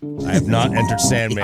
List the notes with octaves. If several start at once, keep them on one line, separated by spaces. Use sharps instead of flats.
D3
C#2
D2
F2
C2
A#5
F5
C2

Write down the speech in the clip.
I have not entered Sandman.